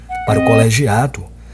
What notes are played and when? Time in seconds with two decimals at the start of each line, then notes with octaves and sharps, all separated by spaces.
0.09 F#5
0.27 C4 D#5